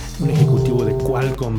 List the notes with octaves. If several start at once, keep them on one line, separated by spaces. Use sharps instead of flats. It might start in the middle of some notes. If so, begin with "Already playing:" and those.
D#3
D3
C3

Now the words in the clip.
un ejecutivo de Qualcomm.